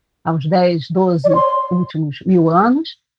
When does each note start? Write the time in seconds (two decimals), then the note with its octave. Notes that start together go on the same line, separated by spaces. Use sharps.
1.24 D5
1.30 C#5
1.35 C6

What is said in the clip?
aos 10, 12 últimos mil anos.